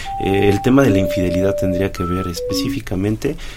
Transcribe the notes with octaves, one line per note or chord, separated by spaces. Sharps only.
G5
C#4
D5
D5
E6
B4
C#4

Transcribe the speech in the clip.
Eh, el tema de la infidelidad tendría que ver específicamente